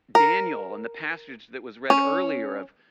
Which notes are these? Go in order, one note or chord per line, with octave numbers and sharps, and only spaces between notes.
A#4
C#4